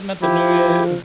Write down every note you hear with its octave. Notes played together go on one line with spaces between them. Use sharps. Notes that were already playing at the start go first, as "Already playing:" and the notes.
F3 E4 G4